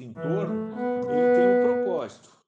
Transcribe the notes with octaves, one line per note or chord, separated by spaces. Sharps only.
E3
A3
B3
B3